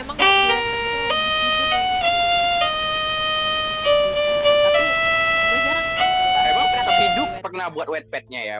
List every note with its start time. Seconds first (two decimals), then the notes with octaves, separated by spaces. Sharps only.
0.19 G4
0.49 A#4
1.10 D#5
1.72 F#5
2.02 F5
2.62 D#5
3.84 D5
4.14 D5
4.44 D5
4.75 E5
5.97 F#5
6.88 F5